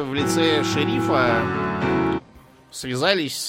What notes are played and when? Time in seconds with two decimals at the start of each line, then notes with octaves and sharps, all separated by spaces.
0.17 A2 E3 F#3
0.45 F#3
0.72 A2 E3 F#3
0.99 E3
1.26 F#2 D3 F#3
1.54 F#3 A3
1.81 E2 C#3 E3 F#3 A3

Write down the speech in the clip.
в лице шерифа связались